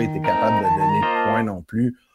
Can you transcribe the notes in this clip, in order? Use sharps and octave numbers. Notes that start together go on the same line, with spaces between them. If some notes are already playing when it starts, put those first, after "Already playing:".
Already playing: D#3
A3 C4 D#4 A#4 A#5
D#3 A5
A5
A#5
A#3 F4 C5 D#5
A5